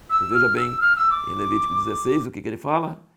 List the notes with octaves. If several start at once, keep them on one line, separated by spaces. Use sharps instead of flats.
E6
F6
E6
F6
E6
D6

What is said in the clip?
Você veja bem em Levítico 16 o que, que ele fala?